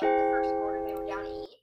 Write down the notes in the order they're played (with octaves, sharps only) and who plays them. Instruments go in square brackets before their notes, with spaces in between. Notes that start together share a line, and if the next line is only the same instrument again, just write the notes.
[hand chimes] E4 G#4 C5 G5